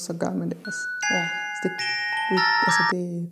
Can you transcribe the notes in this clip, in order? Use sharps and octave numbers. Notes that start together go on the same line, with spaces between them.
F#6
G#5 G#6 C7 F7
G#5 A#6 D7 E7 G7
A5 G7
A#5 E6 F6 A6 A#6
D6 G6 G#6 A#6